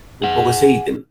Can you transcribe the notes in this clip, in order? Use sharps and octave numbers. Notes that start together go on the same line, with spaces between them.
G#4 F#5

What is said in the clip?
un poco ese ítem.